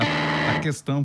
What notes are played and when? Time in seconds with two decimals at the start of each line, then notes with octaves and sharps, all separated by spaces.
0.02 D#2 D4